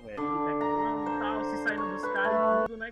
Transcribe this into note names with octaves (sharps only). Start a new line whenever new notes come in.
D3
A#5
C5
C#5
B4
A3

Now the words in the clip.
velho. ele decolando e tal, se saindo dos caras e tudo, né?